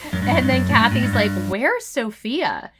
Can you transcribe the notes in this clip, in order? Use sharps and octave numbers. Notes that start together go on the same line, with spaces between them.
F#2
G2
F#2
G2
F#2
A2
G2
A2
G2
G2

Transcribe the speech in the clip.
And then Cathy's like, Where's Sophia?